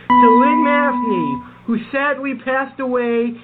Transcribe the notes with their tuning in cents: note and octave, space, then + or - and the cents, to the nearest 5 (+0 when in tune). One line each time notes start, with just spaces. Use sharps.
B3 +0 B5 +0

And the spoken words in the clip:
to Lynn Mathney, who sadly passed away